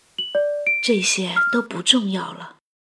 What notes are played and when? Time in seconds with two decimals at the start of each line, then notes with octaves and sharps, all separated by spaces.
0.18 F#7
0.35 D5
0.67 D7
1.36 F6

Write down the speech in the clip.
这些都不重要了。